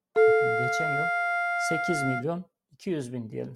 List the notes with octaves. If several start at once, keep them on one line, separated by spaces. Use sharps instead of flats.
A4 F5